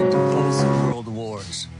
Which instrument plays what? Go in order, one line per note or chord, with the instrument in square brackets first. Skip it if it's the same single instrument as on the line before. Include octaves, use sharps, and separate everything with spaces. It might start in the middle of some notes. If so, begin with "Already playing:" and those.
Already playing: [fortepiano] G#2 F#3
C#3
C#3
C#2